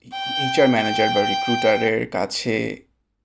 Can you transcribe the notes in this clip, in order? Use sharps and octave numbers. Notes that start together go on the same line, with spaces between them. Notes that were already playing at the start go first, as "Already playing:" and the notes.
G5
G5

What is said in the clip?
এইচআর ম্যানেজার বা রিক্রুটারের কাছে